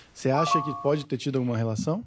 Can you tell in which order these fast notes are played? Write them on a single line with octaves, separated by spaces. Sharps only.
A5 D6 E6 F5 C#6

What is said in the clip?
Você acha que pode ter tido alguma relação?